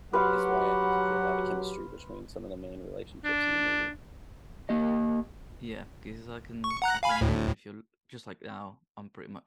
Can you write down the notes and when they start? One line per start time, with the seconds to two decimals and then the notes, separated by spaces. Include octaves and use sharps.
0.13 F#3 F#4 G4 B4 C5 F5 F#5
3.25 D4
4.69 A#3 G4 D#5
6.64 C#6
6.82 F#5 A#5 F#6
7.03 F5 G#5 B5
7.21 D2 A2